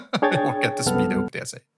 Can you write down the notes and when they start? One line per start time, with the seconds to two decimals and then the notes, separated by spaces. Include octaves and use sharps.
0.22 D4 G#4 C#5 G5 G#6 A6
0.86 C2 F#2 B3 A4 F6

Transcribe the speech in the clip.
jag orkar inte speeda upp det säger.